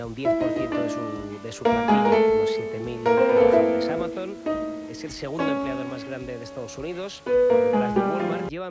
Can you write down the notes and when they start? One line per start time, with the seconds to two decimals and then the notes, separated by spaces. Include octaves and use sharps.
0.25 E4 E5
0.41 D#4 D#5
0.56 D#4 D#5
0.72 D4 D5
1.65 A#3 A#4
1.88 G#3 G#4
2.05 A#4
2.12 A3 A4
3.06 A#3 A#4
3.17 C4 C5
3.28 B3 B4
3.37 A4
3.40 A#3 A#4
3.52 E4 E5
4.46 D#4 D#5
5.39 C#4 C#5
7.26 B3 B4
7.50 A#3 A#4
7.73 G#3 G#4
7.96 G3 G4
8.19 F3 F4